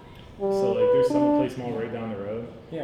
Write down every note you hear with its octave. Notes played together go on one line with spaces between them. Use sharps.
G3
B4
D4